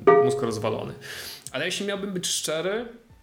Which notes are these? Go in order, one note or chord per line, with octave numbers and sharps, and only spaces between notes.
G#4 F5